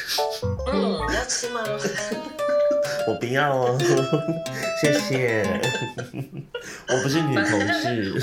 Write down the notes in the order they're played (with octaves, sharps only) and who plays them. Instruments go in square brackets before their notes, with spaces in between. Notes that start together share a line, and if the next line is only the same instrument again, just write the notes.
[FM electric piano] A4 D5 E5 F#5 A5
F#2 A#2 B4
C#2 C5
G3 G4 A4 A#4
A1 A5 C#6 D#6 A#6
[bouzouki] B4
C#3
G#3
D#4
D5
D3
F5
[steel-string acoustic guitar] F4
E5
C3
E5
D4
G#3
C#3
E4
G#3
A5
[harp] D#4 E4 G#4